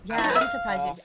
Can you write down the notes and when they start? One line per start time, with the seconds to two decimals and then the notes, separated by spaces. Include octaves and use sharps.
0.18 E4
0.24 D#4
0.30 B4
0.35 E5
0.41 F5